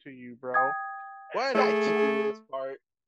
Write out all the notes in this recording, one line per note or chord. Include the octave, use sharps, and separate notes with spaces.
G5 D#6 G#6
A3 G#4